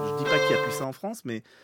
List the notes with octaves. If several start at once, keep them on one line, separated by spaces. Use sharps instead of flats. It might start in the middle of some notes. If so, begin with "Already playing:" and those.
Already playing: D3
C5